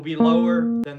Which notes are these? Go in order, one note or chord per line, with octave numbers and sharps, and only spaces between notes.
A#3